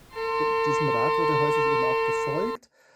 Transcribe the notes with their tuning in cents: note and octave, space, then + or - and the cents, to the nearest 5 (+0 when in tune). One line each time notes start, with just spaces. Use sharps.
A4 +45 C6 +0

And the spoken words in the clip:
diesem Rat wurde häufig eben auch gefolgt.